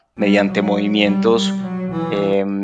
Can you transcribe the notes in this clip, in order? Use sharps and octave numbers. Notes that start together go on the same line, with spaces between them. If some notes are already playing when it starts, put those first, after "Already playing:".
G3
F#3
G3
G3
F#3
E3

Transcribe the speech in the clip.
mediante movimientos eh,